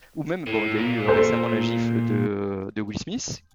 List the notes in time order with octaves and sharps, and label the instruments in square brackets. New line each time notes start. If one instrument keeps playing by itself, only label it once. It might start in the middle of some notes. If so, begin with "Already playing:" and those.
[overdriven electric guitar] A2
A#2
[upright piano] A4 C5